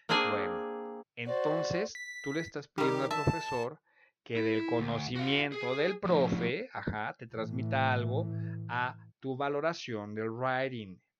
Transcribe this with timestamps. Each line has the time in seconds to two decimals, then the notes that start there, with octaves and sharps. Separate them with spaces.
0.09 A#3 C4 D4 G#4 G#5
1.27 F#4 C5 D5
1.95 B6
2.78 D#3 G3 G4
3.11 E5 A5
4.37 E4
4.79 D2
5.16 F#4 F5
5.52 G#4
6.05 A2 F3
7.32 A2 E3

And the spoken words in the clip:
Bueno, entonces tú le estás pidiendo al profesor que del conocimiento del profe, ajá, te transmita algo a tu valoración del writing.